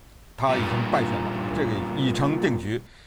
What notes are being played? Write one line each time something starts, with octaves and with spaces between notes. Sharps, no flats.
G2 A#2